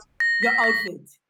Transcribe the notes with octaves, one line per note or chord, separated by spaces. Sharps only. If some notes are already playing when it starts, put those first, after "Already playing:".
A#6
B6
A#6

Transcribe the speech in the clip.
your outfit?